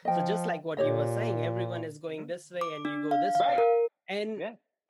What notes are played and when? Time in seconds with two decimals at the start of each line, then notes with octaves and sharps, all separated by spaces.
0.05 F3 D#5 G5
0.77 A#2 G4 C#5 D#5
2.61 D6
2.85 D4
3.11 F5
3.35 F5
3.58 A#4